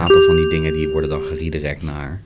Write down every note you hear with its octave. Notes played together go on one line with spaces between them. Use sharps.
G4 F7